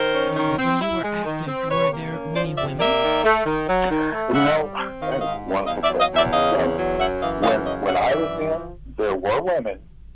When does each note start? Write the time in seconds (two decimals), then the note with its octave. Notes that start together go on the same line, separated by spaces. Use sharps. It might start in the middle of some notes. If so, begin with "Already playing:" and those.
Already playing: D#3 A#4 C5
0.14 C#4
0.37 D#3
0.58 C4
0.81 E4
1.03 G#3
1.25 D#3
1.47 C4
1.69 C3 B4 C#5
1.92 A#3
2.13 C#4
2.35 F3 C5 D5
2.57 C3 D5 E5
2.80 A#3 D5 E5
3.02 D#3
3.24 A3
3.46 D#3
3.68 F#3
3.90 D#3
4.12 A3
4.34 G#2 E5 F#5
4.57 G3
4.78 C4
5.01 D#3 F5
5.11 F#5
5.21 G#2 D#5 F5
5.44 G3
5.66 E2 D#5 F5
5.83 D5 E5
5.89 F#3
6.00 D#5 F5
6.11 E2
6.16 D5 E5
6.33 C#3 D#5 F5
6.56 E2
6.77 F#3
6.99 F#2 E5 F#5
7.21 E3 D#5 F5
7.43 F#2 D#5 F5
7.65 C#3 C#5 D#5
7.87 F#2 E5 F#5
8.10 E3 D5 E5
8.32 G2
8.54 F3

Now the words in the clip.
um, when you were active, were there many women? you know, that is a wonderful question. Um, when when I was in, there were women,